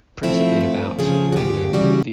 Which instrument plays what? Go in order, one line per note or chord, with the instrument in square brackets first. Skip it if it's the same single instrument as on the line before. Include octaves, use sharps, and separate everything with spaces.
[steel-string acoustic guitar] F3 A3 C4 E4
F2 A4
C#3 F3 G#4
F#4
D2 G4
C#3 E3 G3 F#4